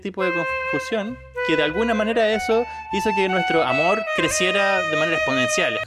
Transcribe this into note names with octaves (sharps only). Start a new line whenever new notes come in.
C5
B4
B4
C5
D#5
F#5
A5
A5
F#5
E5
D#5
C5
D#5